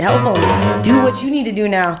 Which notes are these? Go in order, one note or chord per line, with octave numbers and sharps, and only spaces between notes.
B2
G2
F#2
G2
G#2
G#2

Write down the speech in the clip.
Help them. Do what you need to do now.